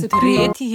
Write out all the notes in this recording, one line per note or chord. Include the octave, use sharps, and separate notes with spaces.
C6
F3 G#3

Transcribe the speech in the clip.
se tretji